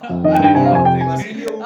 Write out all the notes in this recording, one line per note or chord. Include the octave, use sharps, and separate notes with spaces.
F2
D#3 D#5
G5
G2
G5
C3 G#5
F5
F2 G#5
C3 G5
G#5